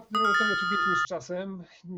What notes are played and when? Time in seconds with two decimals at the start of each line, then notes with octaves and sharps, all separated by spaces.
0.15 D#6
0.25 F6
0.34 A6